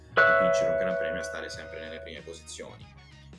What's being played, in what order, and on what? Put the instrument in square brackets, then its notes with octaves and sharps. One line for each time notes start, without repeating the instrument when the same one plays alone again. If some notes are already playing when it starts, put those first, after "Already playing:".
[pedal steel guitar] B4 C#5 E5 E6 F#6